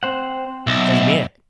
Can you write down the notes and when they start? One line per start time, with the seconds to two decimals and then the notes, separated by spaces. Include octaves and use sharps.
0.03 C4 C5 F#5
0.67 B1 E5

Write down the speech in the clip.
就是里面